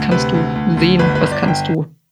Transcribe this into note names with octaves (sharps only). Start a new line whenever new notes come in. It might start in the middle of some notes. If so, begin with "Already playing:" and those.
Already playing: D2
C3 B4
D2
D2
D2
G1 B4
B4
G1
D5
G1 G5